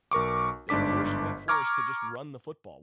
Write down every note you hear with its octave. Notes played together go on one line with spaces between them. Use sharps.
B1 A#4 C#6 D6
G1 G#2 D4 D6 B6
A#5 C#6 D6 F6 G#6